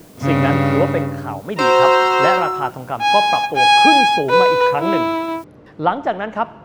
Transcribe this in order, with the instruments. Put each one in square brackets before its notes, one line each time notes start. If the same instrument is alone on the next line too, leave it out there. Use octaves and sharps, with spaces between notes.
[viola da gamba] G2 C#3
[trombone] F#4 [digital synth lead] C5 [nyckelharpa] A#5 C6 [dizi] E6
[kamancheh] G#5
G#5
B4
E4